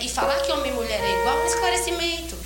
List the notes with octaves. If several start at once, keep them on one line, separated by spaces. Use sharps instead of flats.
C#5
A#4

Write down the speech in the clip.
E falar que homem e mulher é igual é um esclarecimento.